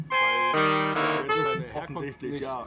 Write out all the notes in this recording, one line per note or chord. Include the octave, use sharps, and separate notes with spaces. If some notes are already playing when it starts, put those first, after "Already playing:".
C5 G5 G#5 C6
D#3 G3
D3 D#3 A#3 E4 C#5
A4